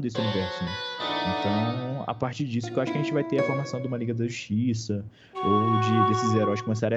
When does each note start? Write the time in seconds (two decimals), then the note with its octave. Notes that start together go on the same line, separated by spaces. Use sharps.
0.15 F#3 C5 C#5 A5
0.67 B4
1.00 E3 A3 D4 D#4 F#5
2.63 F4
2.87 E4
3.38 C#5
5.36 F#4 C#6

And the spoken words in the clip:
desse universo, né? Então, a partir disso que eu acho que a gente vai ter a formação de uma Liga da Justiça ou de desses heróis começarem